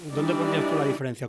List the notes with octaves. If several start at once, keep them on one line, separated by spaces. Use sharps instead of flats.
E3 G3 D4 D#4 G4 D5